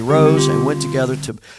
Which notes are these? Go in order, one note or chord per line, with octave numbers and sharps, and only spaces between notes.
D3 G3 C4 G4
G4
F4